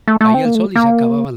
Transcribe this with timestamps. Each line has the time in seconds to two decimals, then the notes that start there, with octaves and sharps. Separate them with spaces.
0.08 A3
0.21 A3
0.34 C4
0.45 A#3
0.55 A3
0.76 A#3